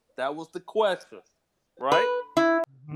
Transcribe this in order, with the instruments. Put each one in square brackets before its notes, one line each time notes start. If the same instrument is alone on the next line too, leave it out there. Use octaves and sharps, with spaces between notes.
[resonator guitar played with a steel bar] B4
E4